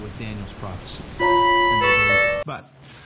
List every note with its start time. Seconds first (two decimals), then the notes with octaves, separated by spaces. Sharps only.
1.20 F4 C#5 A#5 B5
1.81 A4 B4 C#6
2.09 D5 A#6